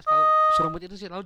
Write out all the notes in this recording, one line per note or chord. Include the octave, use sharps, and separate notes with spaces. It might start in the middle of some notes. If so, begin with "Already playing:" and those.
D#5